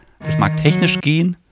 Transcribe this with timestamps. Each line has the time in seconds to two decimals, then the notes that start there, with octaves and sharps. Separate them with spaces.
0.22 D#3
0.66 F#3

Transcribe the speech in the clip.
Das mag technisch gehen,